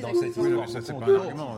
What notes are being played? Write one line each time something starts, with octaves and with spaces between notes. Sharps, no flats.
F4
F4
G4